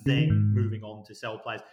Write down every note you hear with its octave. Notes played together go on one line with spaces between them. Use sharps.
C#3
D#3
G#2